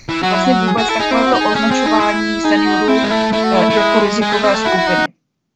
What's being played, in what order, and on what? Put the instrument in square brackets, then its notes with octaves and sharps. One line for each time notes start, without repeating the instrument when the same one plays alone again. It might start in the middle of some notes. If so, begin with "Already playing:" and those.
[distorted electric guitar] E3
[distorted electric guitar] F#3 [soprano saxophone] F#4
[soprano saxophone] E4
F#4
G#4
[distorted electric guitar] F#4 [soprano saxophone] G#4
[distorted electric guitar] E4 [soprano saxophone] A4
[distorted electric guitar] D#4 [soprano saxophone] G#4
[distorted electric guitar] C4 [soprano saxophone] E4
[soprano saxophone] F#4
[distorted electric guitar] D#4
[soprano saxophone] G#4
[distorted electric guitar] C#4 [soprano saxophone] G#4
[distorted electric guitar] C4
D#4
E4
[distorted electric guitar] D#4 [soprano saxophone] G#4
[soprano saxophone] F#4
[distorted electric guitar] C4 [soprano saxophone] E4
[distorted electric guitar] G#3
[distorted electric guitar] A3 [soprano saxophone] E4
[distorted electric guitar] A3 [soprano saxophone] E4
[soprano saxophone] F#4
E4
[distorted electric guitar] A3
G#3
[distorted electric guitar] G#3 [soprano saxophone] G#4
[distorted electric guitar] A3
C4
A3
[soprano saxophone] E4 [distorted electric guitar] F#4
[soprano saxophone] E4
D#4